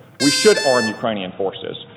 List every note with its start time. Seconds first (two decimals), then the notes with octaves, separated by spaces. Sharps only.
0.20 C5
0.55 A5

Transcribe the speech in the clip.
We should arm Ukrainian forces.